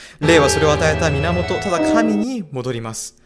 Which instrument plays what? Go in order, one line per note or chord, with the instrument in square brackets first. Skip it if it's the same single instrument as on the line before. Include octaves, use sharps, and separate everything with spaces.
[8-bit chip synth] E2 G#2 E3 [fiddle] G4 G#5 [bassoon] A4
[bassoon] C#3
[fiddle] E5
[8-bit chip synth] F#5
[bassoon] G2 [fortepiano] D#4